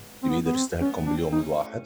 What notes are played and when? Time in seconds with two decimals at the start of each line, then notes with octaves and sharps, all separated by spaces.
0.23 C4
0.30 B3
0.46 B3
0.56 C4
0.81 C#4
1.06 D4
1.32 D#4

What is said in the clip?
اللي بيقدر يستهلكهم باليوم الواحد.